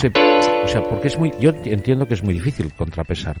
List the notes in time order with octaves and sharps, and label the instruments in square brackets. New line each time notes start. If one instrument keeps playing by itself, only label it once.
[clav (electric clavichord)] D4 F4 A4 B4 C#5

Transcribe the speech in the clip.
sé, o sea, porque es muy, yo entiendo que es muy difícil contrapesar.